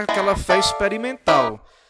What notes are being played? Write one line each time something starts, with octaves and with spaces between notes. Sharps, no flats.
G#3 B3 D4 E4
A4 D5 E5 F5
C#4 D#4 E4 G4 B4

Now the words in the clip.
aquela fé experimental.